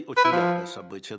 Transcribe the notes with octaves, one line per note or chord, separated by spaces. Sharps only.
B4
E4
F3